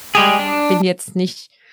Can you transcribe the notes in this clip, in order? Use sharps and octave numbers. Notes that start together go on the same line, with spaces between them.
G3 G#3 G4 G#4
D4